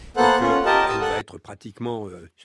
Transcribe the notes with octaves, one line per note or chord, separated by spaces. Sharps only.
A#3 B3 A4 C5 F#5 F#6
C#4 F4
G4 A#4 D#5 A5
D#6 E6
A4 F#5